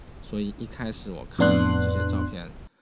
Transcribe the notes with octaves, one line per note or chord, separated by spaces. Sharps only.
F2 A2 B3 D4 C6 F#6